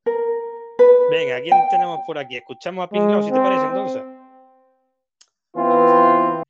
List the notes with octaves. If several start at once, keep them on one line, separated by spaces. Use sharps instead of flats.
A#4
B4
G5
G#3
C4
E3 B3 C4 F4